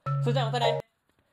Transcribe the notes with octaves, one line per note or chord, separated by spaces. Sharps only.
C#3 E6
A#4 C#5 D#5 G#5 A#5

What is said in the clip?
それじゃあまたね